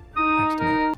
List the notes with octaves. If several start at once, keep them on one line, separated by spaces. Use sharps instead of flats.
D#4 D#6
A#4